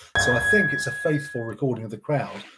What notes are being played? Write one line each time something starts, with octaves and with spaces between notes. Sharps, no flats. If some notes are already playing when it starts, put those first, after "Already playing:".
G#6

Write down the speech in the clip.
So I think it's a faithful recording of the crowd,